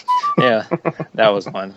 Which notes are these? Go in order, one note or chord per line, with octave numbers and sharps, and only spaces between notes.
B5
D6
D6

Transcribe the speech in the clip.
yeah, that was fun.